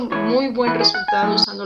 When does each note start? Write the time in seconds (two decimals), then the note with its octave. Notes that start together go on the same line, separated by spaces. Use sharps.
0.12 E3 B3 E4 C#5
0.67 E3 B3 E4 B4
0.81 G#4
0.94 F#5
1.08 G#5
1.22 F#3 A3 E4